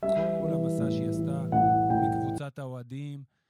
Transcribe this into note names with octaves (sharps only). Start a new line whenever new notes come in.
G3 E5
E3
A2
E3
A2 F#5
A2 G5